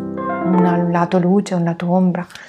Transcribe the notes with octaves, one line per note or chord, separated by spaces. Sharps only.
C5
F5
E4
A4